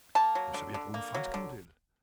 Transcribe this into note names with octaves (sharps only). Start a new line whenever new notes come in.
A#3 A5
F#3
D3
D3
A#3
F#3
D3